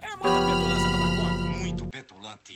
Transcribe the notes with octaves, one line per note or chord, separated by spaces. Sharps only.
F#1 F3 B3 G4 C#5 B5 F6